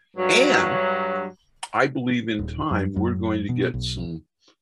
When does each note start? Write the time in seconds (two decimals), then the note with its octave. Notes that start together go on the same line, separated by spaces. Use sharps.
0.17 G2 F#3
2.39 D#1
2.71 F#2
2.96 F#2
3.49 B2
3.74 B1